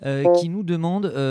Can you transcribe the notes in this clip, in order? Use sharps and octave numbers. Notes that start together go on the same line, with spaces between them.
F3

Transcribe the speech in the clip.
qui nous demande